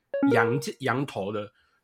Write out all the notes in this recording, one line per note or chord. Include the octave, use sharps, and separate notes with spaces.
C#5
C#4
A#4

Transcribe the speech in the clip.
洋洋头的